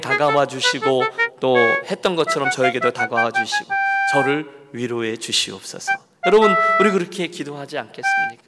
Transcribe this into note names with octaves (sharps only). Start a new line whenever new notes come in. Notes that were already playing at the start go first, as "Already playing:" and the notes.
G#4
A4
B4
A4
A4
A#4
C#5
E5
F#5
F5
E5
F#5
G5
G5
G#5
G5
G5
F5
E5
G5